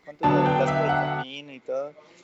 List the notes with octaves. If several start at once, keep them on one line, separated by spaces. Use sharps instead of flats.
D3 F#3 B3 D4 A5
G5
E5
F#5